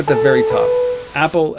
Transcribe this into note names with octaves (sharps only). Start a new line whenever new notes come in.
A4
B4